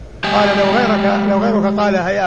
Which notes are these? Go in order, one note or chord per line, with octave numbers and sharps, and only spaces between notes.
G#3 G4 D#5 G5 G#5